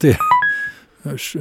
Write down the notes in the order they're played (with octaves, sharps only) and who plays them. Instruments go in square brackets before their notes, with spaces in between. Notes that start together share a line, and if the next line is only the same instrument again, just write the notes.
[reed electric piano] D#6
B5
G#6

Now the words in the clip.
Det. Ja,